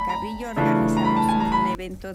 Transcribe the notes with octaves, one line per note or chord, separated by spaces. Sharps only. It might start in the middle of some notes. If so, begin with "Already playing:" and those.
Already playing: A5 B5
A#5
C#3 E3 A3 D4 F4
A#5
B5
A5
G#5
A#5
B5